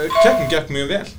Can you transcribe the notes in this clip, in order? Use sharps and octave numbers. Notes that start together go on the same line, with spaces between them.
E5 C6 C#6